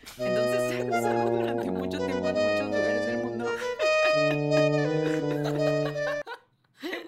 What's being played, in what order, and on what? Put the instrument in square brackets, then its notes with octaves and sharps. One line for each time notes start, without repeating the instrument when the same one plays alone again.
[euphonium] B2 [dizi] D#5
[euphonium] A#2 [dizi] F5
[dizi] G#5
G#5
[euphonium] F#2
[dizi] B4
B4
D#5
[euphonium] G#2 [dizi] D#5
[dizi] D5
[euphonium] A#2
[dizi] A#4
B4
D#5
[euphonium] D3
[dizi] D#5
D#5
D5
[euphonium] D#3 [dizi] B4
[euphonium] D3
[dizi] D#5
D5